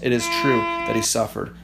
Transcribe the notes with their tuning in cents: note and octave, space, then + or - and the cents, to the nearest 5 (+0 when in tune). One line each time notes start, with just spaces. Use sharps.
E4 +45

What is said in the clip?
It is true that he suffered